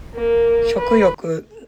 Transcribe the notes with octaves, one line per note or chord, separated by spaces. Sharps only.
A#3
B4